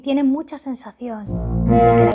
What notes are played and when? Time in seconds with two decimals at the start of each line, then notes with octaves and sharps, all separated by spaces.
1.28 A#1
1.69 A#2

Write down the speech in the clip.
tienen mucha sensación de que la